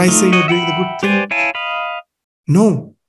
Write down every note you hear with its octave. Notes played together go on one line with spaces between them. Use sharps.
A3 D#4 F4
F#4 C#5 D#5
E5 F#5 G5 B5
G4 B4 C5 D5 G#5
E4 C#5 F5 G#5 A5
D#5 F5 B5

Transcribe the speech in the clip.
I say you are doing the good thing? No,